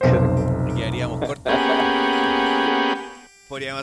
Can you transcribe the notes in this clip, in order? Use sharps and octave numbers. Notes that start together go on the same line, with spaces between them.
F1 B1 C5
A#3 B3 C#4 G4 G#4 F#5